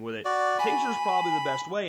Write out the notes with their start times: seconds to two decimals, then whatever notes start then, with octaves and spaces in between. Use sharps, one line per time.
0.25 F#4 D5
0.59 G#5 B5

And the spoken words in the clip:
with it. Tincture is probably the best way.